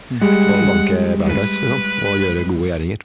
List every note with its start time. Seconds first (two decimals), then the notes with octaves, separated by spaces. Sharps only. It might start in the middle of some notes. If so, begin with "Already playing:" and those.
0.21 G3 G#3 F#5
1.29 B4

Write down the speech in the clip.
Mm. Å banke bad guys, liksom. Og gjøre gode gjerninger.